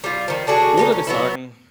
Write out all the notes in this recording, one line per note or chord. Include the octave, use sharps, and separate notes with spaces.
G3 F4
D#3 F3
A3 D4 F#4 G#4
D3 G#3 D#4
C#4
F#3 B3 E4